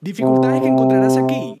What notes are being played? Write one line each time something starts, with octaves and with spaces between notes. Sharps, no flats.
C3
C3